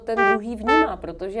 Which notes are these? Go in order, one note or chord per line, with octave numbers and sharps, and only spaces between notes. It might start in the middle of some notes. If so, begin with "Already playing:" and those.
G4
A4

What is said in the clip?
ten druhý vnímá, protože